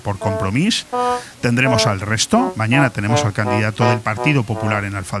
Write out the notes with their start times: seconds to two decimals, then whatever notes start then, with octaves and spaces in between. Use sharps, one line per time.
0.21 A3
0.92 B3
1.65 A3
2.37 F#3
2.72 E3
3.09 D3
3.45 B2
3.81 B2
4.17 B2
4.53 A2